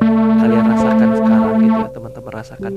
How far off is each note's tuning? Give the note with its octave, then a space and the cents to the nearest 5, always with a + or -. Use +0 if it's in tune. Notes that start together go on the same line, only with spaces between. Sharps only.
A3 +15